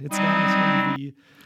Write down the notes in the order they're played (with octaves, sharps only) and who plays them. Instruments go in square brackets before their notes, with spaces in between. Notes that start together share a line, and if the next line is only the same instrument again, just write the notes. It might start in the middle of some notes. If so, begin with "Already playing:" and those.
[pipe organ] F#3 C4 [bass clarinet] G3 [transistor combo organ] D#4